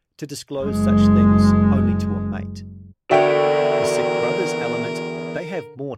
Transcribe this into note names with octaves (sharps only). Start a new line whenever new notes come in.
F#1 G#3
E2 D3 F#4 A#4 C#5 D5 E5 G5